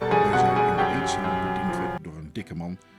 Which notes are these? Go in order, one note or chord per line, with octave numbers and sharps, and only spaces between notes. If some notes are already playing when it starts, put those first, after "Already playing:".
Already playing: B2 G3 A4 A#4 A5
G3 G#4 G#5
B2 F#4 F#5
G3 G#4 G#5
F#2 G4 G5
F#2
F#2
F#2
F3